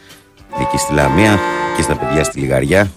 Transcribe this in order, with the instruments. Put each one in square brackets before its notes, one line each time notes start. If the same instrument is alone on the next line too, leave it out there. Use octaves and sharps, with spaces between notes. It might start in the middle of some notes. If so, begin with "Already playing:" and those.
[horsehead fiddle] C#5 [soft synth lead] A5
[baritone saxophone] F3 [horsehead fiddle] D4 A#4
[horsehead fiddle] G4 E5 [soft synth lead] G#5